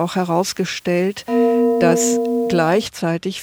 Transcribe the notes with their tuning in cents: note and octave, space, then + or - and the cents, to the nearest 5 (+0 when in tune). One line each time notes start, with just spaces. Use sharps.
B3 +0 A#4 -10 F5 -20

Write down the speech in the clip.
auch herausgestellt, dass gleichzeitig